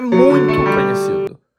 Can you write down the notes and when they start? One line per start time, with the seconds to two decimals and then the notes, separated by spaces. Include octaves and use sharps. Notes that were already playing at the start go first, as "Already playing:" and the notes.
0.12 F#3
0.30 D3
0.48 A3
0.66 G3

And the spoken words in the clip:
muito conhecido.